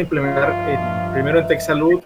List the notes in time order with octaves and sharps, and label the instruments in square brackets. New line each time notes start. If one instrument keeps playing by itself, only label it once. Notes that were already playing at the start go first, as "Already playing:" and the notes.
[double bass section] G2 F3 [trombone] F4 [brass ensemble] A#4 D#5 E5